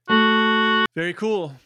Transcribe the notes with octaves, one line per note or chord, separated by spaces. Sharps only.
A3 F#4